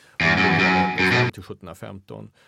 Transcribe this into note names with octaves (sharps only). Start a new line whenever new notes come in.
E2
F#2
E2
F#2
F#2
B2